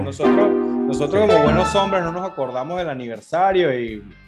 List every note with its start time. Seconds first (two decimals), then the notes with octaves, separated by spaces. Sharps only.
0.23 B3 D#4 F4 G4
1.28 A4 E5 E6 A6
1.46 D2 D#3 A3 F6
1.59 A5 E6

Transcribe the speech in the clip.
Nosotros, nosotros como buenos hombres no nos acordamos del aniversario y